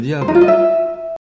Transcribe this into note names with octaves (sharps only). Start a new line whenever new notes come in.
C5
D#4
F4
D#5
E5